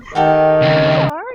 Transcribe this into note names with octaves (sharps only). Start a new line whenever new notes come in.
D#3 G4 A4 F#5
D#2 C#3